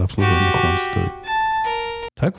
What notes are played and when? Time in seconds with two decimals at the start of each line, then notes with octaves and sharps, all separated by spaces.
0.19 F#4 G4
1.25 A5
1.65 A#4